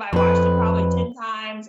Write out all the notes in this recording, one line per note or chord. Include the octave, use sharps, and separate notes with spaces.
F2 B4